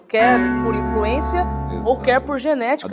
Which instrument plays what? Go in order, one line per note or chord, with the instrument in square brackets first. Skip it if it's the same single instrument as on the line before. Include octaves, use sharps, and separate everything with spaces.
[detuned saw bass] C#2 [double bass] A3 [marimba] B3 [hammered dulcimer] F#4 C#5 F5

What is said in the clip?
quer por influência ou Exato. quer por A genética